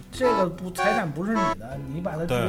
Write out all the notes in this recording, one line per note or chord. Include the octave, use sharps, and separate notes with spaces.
C#4 E4 A4
F#4 C#5 G5
A3 E4 A4 C#5